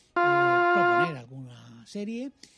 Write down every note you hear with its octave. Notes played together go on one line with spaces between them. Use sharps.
F4